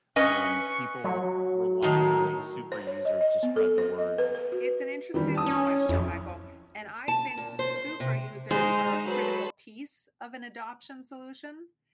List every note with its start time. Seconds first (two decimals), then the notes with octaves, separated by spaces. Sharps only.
0.16 C#4 B4 D#5 C#6
1.04 F#3
1.82 A2 D#3
2.72 C5
2.87 C#5
3.05 D#5
3.21 D#5
3.43 B3
3.56 A4
3.78 C5
3.98 D#5
4.18 B4
4.35 B4
4.52 F#4
5.14 D#3 E3 G3
5.35 A5 D#6
5.46 C#4
5.89 F2 E4
7.08 A5
7.37 A#2
7.59 C5
7.76 C5
8.00 C3
8.51 G#3 D#4 C5
9.06 F#3 A4 B4 C5